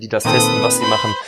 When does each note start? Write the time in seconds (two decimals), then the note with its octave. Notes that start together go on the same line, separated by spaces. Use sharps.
0.25 A#2 D#3 C4 A4 B4 D#6
0.81 C5 B5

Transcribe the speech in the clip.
die das testen, was sie machen.